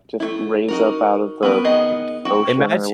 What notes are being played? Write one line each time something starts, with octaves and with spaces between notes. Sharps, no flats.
A3 E4
D#4 F#4 A#4
B3 F#4 A#4 B4
D#3 B3 G#4 D#5
F#4 G5